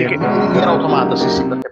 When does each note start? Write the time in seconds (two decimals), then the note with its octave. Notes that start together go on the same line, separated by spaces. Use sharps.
0.05 F#1
0.21 E2 B2 G#3 B3
0.38 F#1
0.55 E2 B2 G#3 B3
0.70 C#3
0.87 F#3 A#3 D#4 G4
1.04 C#3
1.20 F#3 A#3 D#4 G4
1.38 C3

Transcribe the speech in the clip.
sì, che- in Nier Automata, sì, sì, perché